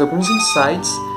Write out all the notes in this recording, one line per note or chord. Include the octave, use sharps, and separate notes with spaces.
D#6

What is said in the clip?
alguns insights